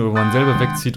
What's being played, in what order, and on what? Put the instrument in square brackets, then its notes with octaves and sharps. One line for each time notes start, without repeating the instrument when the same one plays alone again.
[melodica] F#5 G5 [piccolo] C6 [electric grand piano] D#6 F#6 A6
[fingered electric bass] D#3 G#3 D4